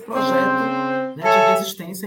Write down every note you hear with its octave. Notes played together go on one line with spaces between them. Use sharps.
C#3 C4 C5
A4 C#5 E5 G#5 A5